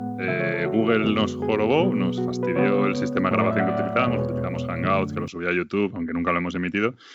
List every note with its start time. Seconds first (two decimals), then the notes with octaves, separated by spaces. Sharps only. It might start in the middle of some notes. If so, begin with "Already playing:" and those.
Already playing: A2 G#3 B3 F#5
0.28 C#3 E3 G#3 E5
0.40 C#5
0.54 A4
0.66 F#4
1.04 F#2 D3 G#3 B3
1.42 G#4
1.79 B2 F#3 B3
2.18 F#4
2.43 B4
2.56 C#3 G#3 B3 C#5
3.31 A2 F#3 A3 C#5
3.41 D5
3.50 E5
3.60 F#5
3.69 D5
4.07 E2 B2 G#3 B3 C#5
4.83 F#2 D3 A3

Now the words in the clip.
Eh, Google nos jorobó, nos fastidió el sistema de grabación que utilizábamos. Utilizamos Hangouts, que lo subía a YouTube, aunque nunca lo hemos emitido,